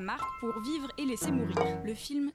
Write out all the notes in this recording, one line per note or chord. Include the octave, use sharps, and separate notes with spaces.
C6 E6
F#2 E3
A#4 F#5